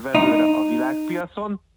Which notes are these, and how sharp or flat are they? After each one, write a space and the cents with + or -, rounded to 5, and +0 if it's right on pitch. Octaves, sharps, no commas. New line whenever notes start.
D#4 -10